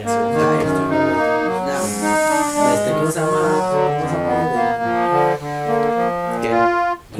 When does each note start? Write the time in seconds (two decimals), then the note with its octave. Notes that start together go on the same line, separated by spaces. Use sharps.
0.04 A#3
0.33 D#3
0.61 F#2
0.89 D#4
1.17 A#3
1.45 F#3
1.73 G#2
2.01 D#4
2.29 D4
2.58 G#3
2.86 D#3
3.14 D#3
3.43 F#3
3.70 D3
3.98 F2
4.26 B3
4.54 A#3
4.82 F3
5.11 D3
5.39 D3
5.67 A#3
5.95 F3
6.23 A#2
6.51 F4